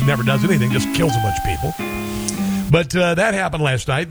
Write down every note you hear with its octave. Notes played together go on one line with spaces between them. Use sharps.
A3
G#3
C#4 E4
G5
G#2 F4
E2 G2